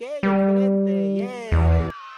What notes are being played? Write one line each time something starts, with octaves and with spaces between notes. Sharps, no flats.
G3
E2